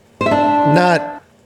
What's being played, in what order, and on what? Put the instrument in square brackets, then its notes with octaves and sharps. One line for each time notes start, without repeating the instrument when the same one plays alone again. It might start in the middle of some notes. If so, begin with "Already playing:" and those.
[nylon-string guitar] C5
E5
D4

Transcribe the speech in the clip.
not